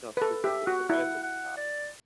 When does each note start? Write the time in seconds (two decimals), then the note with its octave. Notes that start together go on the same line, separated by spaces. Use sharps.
0.17 B4
0.22 A4
0.44 G4 E5
0.66 F#4 F#5
0.89 E4 F#5
1.23 F#5
1.57 D5